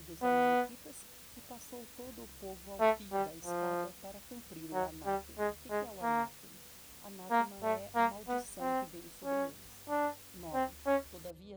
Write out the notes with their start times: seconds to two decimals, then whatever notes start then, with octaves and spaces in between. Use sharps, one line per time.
0.22 B3
2.80 A3
3.12 G3
3.45 F3
4.73 F#3
5.06 G3
5.38 G#3
5.70 G#3
6.03 A#3
7.31 A#3
7.63 A3
7.96 A#3
8.28 B3
8.61 C4
9.25 C#4
9.89 D4
10.54 C4
10.86 C#4